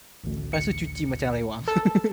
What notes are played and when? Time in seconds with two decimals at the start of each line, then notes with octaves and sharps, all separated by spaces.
0.24 A1 D2
0.53 C#7
1.68 A4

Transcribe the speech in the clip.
Lepas tu cuci macam rewang.